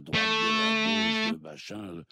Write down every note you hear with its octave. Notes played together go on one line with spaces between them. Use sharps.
A3